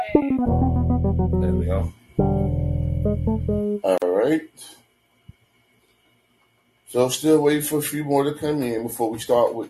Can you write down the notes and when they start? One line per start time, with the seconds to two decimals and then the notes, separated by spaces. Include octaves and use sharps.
0.15 D4
0.22 C#4
0.30 C4
0.38 B3
0.46 E1 E2 B2 A#3
0.61 C4
0.76 B3
0.90 B3
1.04 G3
1.19 F#3
1.33 F#3
2.18 E1 D#2 D3 G3
3.05 G#3
3.27 A3
3.48 G#3